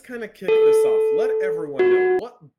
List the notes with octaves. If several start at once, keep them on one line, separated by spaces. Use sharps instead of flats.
A4
F#4